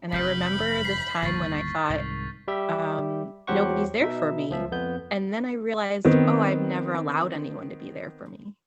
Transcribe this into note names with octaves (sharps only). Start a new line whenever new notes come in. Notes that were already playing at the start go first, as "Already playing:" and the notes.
F1 E2 G2 B5 F6 G6 B6
B6 C7
G1 D#2 A2 C#6 A6 B6
C2 G#2 D#3
G3 G4 E5
E2 F#3 G4 C5 F#5 C#6
B2 D#4 E5
C#2 F3 E5
F2 B3 G6
D#3 B3 C4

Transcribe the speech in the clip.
And i remember this time when i thought um, nobody's there for me. And then I realized, oh, I've never allowed anyone to be there for me.